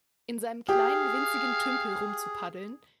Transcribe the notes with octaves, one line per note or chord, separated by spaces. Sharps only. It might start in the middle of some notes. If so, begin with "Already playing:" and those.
G4 G#4 F5